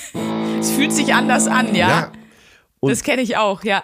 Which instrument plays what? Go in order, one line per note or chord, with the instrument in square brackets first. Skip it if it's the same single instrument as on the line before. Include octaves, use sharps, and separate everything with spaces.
[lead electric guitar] E3 A3